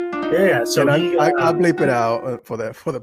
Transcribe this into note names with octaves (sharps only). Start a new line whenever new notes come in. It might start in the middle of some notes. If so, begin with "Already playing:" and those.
Already playing: F4
D4
D#4
F4
F#4
F#4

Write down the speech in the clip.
Yeah, so he, I, I, will bleep it out uh, for the for the oh,